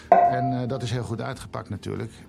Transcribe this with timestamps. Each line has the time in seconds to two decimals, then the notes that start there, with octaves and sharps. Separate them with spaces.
0.12 F5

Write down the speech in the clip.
En dat is heel goed uitgepakt natuurlijk.